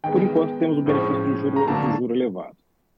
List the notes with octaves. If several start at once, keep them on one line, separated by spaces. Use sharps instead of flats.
D#3 G#3 B3 G5
A2 F3 G#3 C#4
A#5
D3 F#3 A#3 D4 A5